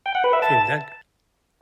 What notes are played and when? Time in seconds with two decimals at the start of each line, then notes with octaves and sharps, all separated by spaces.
0.06 G5
0.15 F#5
0.24 B4
0.33 E5
0.42 A5